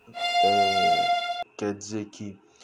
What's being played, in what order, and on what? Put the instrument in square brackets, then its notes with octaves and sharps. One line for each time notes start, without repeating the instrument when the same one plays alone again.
[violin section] F5